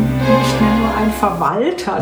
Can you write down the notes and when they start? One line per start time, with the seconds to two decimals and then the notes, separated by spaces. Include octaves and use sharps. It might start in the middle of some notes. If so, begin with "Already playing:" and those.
Already playing: C2 C3 G3 B3 D4
0.21 G#4 C5
0.56 F4 G#4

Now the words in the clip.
nicht mehr nur ein Verwalter Nein.